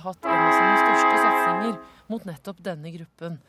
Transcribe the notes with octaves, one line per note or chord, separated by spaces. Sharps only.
C4 E4 G#4